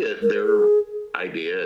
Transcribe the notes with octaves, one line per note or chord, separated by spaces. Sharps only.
A#4
G#4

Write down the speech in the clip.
it, their idea